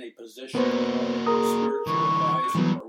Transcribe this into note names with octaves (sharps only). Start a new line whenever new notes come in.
A#3 B3 F#4 B4 C5
G#4 A#4 A#5 D#6
D3 E3 C#6
E3 F#3 G3 B3 C4